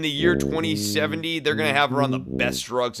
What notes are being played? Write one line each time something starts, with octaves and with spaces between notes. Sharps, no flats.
C#2
G#2
A2
C3
C2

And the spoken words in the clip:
the year 2070, they're going to have her on the best drugs